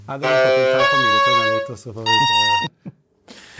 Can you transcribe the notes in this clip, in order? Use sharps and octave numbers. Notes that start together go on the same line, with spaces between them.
C3
C#5
A#5